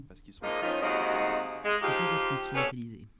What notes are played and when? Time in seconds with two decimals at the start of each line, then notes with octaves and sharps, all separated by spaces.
0.43 G#2 F3 A#3 D#4 D#5
0.62 D#3 F3 G#3 C#4 D#4 F4
0.82 D#2 C3 G#3 F#4 D#5 F5
1.64 G#3
1.82 F3 D#4 F4 G4
2.55 B3 D4 G#4 A4 C#5